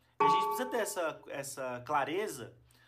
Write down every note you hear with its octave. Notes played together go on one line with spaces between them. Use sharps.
G#4 A5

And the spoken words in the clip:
E a gente precisa ter essa, essa clareza,